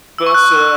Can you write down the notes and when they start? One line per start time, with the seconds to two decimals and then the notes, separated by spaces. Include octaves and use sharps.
0.18 E6
0.26 C#6
0.34 F#6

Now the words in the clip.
P, S,